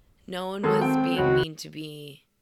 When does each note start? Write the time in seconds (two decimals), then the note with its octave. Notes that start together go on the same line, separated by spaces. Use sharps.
0.63 D#3 F#3 G#3 A4
0.81 C4 G5
1.17 C#2 F#4 C#5